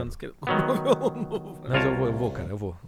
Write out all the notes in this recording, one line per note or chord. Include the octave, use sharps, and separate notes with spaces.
D#3 F#3 B3
C2 F4 A#4 C#5 A5